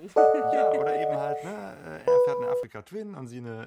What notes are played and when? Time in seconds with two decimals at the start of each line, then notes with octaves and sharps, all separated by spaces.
0.16 A4 D5 D#5 F#5
2.08 B4